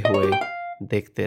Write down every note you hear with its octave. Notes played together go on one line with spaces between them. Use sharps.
D#5
C#5
G4
G5
F5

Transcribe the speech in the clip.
हुए देखते